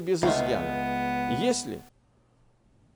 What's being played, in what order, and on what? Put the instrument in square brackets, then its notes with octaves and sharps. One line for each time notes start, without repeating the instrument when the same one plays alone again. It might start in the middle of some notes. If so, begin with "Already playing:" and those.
[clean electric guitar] C#2 [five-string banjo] G#3 A3 F5 [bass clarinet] B3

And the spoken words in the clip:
без изъяна. Если